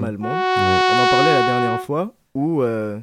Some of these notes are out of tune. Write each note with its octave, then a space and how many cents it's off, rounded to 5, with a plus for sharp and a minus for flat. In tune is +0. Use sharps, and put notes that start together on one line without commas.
F#4 +0